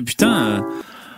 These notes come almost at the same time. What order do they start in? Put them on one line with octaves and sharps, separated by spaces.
C#4 E4 G4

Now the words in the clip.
Putain. euh,